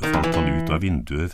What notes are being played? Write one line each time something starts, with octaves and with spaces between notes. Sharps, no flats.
D#3
F2
E3
E3